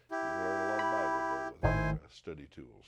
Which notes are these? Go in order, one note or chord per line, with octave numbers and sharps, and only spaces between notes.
E4 G4
B5
G#1 A2 D#3 E4 C5 G#5